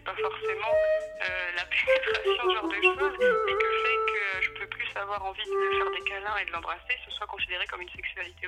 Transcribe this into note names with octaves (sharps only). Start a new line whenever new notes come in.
A4
A4
D#5
C5
A4
G4
F#4
E4
F#4
G4
B4
A4
G4
A4
G4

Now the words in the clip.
pas forcément euh, la pénétration, ce genre de choses, et que le fait que je peux plus avoir envie de faire des câlins et de l'embrasser, ce soit considéré comme une sexualité